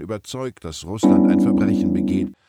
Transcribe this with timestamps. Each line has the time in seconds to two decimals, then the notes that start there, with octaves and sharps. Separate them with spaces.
1.03 G3 B3 C#4 D4 E4